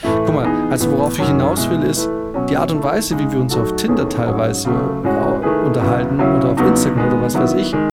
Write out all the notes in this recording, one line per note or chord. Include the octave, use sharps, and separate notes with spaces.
A2 E3 A3 E4
E3 B3 D#4 G#4
A2 E3 B3
F#2 D#3 F#3 C#4
B2 G#3 B3 E4
E3 A3 E4 B4
B2 F#3 C#4
D#3 A3 E4 A4
C#3 G#3 D#4
F#3 A3 D#4 F#4 A4
E2 D#3 A3 C#4 G#4
G#2 F#3 C#4 G#4
C#3 F#3 A3
A2 G#3 C#4 F#4
D#3 A3 E4 G#4 B4
E2 C#3 F#3 B3 E4
C#3 F#3 C#4 E4
E2 C#3 F#3 B3 D#4
D#3 G#3 B3
D#3 F#3 B3 E4
D#3 G#3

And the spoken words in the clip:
guck mal, also worauf ich hinaus will, ist, die Art und Weise, wie wir uns auf Tinder teilweise äh, unterhalten oder auf Instagram oder was weiß ich,